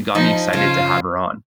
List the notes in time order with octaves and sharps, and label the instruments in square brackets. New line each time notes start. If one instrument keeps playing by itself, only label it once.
[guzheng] F3 [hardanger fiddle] D#4
[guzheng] C#3 [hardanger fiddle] F4